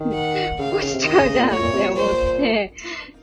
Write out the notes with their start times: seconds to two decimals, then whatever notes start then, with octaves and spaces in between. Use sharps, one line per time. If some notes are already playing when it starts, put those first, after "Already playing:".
Already playing: D#3
0.13 F#5
0.59 C#3 F5
0.71 D#3
0.82 C#3
0.94 C3
1.04 D#3 D#5
1.16 C#3
1.28 C#3
1.38 A#2
1.50 A2 C#5
1.62 A#2
1.73 C3
1.84 A#2
1.96 C5